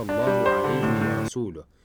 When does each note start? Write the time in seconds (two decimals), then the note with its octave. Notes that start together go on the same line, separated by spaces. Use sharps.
0.09 D4
0.27 G3
0.46 C5
0.64 D3
0.83 A2
1.01 A2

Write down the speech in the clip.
الله عليهم ورسوله؟